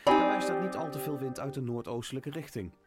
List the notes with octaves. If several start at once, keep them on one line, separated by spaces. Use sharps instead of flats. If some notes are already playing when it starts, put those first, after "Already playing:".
C4 D#4 G4 D5 G#5 B5